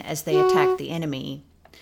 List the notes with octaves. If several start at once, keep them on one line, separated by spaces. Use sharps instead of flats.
F#4